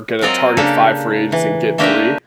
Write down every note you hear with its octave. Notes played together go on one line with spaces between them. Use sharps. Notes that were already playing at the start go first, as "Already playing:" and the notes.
F#3 C4 F4 A#4 D5 D#5
C#3 A#3 D4 G4 A4
E3
A3 A#3 D4 G4 D#5 E5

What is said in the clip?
going to target five free agents and get three.